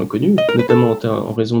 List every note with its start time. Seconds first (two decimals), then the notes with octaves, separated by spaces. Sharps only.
0.38 D#5
0.49 A#4
0.59 B4
0.70 A4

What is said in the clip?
inconnu, notamment en, en raison